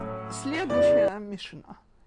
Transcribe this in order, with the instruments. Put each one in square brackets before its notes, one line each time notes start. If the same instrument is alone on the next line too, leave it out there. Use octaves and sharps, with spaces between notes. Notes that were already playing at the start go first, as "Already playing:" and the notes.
Already playing: [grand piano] A2 F#3 A3 C#4 F#4
[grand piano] E2 C#3 E3 G#3 B3 [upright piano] D5